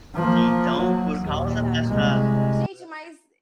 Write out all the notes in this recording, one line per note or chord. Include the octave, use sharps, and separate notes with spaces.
F3 A#3
F#3
D#2 A#2
C2 G#3